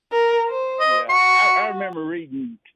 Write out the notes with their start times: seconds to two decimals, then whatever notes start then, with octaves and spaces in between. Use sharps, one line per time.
0.12 A#4
0.49 C5
0.80 D#5
1.10 F#4 C#6